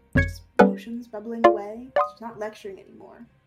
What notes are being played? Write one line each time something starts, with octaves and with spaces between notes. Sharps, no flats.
G1 F2 C#5 G#6 C#7
G3 B3 C#4 A4 B4
F4 A4 D5 F5
D5 F#5 C6 D#6